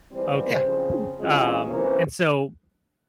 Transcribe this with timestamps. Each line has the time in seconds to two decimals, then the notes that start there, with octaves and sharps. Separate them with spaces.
0.11 G#2 E3 G3 C4 C5
0.64 C#3 F3 C4
1.18 C3 E3 G#3 C#4 F4
1.71 C3 E3 A#3 C#4 C5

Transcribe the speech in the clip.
Okay. Um, and so